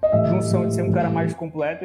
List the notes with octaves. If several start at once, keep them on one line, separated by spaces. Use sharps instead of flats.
D#5
A2 E3 G3 E5
A2 E3 G3
A2 E3 G3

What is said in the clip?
junção de ser um cara mais completo.